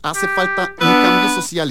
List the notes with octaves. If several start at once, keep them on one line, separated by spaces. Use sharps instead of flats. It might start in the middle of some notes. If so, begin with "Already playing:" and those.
G4
B3 D4 B4 E6